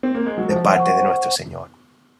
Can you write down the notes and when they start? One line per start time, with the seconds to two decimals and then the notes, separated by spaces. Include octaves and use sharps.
0.03 C4
0.15 A#3
0.26 G#3
0.38 F#3
0.50 F3 C5
0.75 F#5
0.80 C#6
1.01 C5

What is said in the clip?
de parte de nuestro Señor.